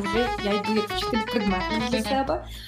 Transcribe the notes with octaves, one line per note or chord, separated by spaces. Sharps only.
E4
F#4
G#4
F#4
G#4
A4
G#4
F#4
G#4
A4
B4
G#4
F#4
E4
D#4
B3
A3
G#3